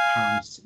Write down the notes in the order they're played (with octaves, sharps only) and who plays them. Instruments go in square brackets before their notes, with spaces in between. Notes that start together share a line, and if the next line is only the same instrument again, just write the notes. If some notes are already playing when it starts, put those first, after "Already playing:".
Already playing: [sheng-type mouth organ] F5 G#5